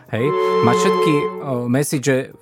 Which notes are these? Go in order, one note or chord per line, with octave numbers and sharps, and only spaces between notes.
F#3 A4 C6